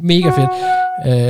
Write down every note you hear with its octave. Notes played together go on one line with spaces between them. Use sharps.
F#4
F#5